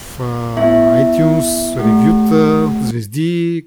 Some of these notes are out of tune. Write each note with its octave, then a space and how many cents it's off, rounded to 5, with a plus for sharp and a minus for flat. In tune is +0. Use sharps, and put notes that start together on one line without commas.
B3 +0 E4 +20 E5 +0
A3 -25 G4 +10 F#5 +10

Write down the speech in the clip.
uh, iTunes, ревюта, звезди,